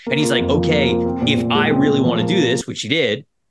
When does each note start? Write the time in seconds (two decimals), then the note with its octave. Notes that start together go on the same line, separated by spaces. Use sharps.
0.07 A#3
0.23 F4
0.39 F2
0.55 F3
0.72 A#3
0.89 F4
1.05 C4
1.22 A#2
1.37 A#2
1.55 G#3
1.70 C4
1.88 A#2
2.04 F3
2.20 A#3